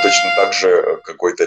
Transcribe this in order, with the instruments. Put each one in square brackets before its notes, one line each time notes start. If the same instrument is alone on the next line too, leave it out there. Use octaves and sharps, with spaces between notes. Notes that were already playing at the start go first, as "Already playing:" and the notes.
Already playing: [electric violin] F5